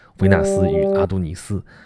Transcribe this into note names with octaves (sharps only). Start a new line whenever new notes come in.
G3
G3